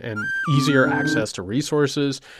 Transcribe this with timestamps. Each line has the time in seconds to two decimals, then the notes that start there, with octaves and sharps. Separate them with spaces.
0.16 F6
0.22 G6
0.45 D6
0.54 C3
0.69 F6
0.84 D3
0.92 G6
1.04 D#3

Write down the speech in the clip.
and easier access to resources.